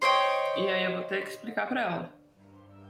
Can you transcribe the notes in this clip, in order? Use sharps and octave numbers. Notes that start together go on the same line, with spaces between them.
C5 C#5 D#5 G5